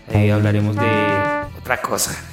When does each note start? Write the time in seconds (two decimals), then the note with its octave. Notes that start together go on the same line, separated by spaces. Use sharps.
0.14 G#2
0.78 D4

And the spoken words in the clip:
Eh, hablaremos de otra cosa.